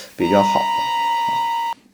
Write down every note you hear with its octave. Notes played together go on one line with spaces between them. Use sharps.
A#5 B5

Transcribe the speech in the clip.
比较好的啊。